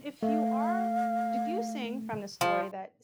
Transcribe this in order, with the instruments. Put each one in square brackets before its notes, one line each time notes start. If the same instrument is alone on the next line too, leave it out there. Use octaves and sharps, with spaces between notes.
[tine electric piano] A3 [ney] F5
[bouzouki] F3